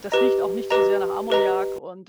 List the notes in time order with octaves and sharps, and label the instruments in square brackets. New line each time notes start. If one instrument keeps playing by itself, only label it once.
[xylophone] G4 B4 D#5 A#5
G4 B4 D#5 A#5
G4 B4 D#5 A#5